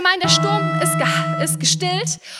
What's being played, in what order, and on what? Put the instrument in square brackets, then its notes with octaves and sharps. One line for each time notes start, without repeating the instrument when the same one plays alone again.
[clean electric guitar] D#3 E3 [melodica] E5